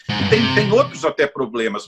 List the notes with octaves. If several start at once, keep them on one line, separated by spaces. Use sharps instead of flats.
G#2
G2
C3